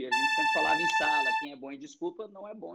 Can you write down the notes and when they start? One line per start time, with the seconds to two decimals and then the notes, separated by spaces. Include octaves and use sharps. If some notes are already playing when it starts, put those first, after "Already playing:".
0.11 A5